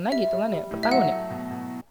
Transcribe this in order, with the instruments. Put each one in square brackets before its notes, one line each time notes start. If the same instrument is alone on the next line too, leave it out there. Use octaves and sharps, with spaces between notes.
[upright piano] G3 [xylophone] E5
[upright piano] G3
G3
A2
[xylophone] E5
[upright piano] F#3 [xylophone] F#5
[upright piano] A3
B2
B2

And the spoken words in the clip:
lagi hitungan ya? Per tahun ya?